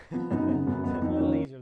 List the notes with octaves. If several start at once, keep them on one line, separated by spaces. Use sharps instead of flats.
F3 B3
F#2 B3 D#4
C#3 B3
F#2 B3
F2 B3
F2 B3 D#4
D#3 A#3 C#4